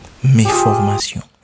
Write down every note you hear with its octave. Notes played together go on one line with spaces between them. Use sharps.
F4 G4 G#4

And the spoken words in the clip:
mes formations.